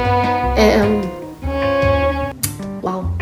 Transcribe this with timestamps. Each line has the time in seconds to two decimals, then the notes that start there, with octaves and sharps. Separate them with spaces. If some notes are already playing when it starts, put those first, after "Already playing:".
Already playing: B3
1.46 C#4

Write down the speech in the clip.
אמ, וואו,